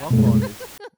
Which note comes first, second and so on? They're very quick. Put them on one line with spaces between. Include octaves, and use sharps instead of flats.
B2 A3 F#2 G#3